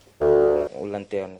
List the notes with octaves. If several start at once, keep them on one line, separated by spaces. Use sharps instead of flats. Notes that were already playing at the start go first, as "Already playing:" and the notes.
D2